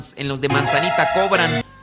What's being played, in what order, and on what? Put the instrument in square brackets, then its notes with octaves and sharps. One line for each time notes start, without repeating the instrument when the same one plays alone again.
[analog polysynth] A#2 C4 F4 F#4 G#4
E5 F5 G#5 A#5
A#2 A#3 E5 F#5 A6 C7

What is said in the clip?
en los de Manzanita cobran.